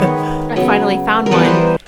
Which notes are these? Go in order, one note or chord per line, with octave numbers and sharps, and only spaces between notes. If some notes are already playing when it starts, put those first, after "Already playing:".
Already playing: D#3 G#3 B3 B4 C#5
C#3 F#3 B3
A#4
E3 G3 B3 A4 B4
A#4 C5